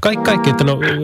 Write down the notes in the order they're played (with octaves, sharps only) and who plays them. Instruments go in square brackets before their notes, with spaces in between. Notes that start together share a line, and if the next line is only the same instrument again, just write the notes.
[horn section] E3 G3 A#3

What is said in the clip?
Kaikki, kaikki että no,